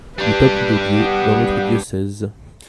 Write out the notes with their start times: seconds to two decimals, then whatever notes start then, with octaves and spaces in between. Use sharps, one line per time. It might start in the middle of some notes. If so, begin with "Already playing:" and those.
0.18 G3 D4 B4
0.97 B3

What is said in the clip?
du peuple de Dieu dans notre diocèse.